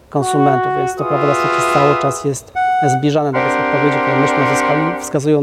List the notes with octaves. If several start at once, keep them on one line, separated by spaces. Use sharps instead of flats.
F#4
F4 F#4 G#4 B4 E5 D#6
F#5
C4 D4 G4 A#4 F#5 C6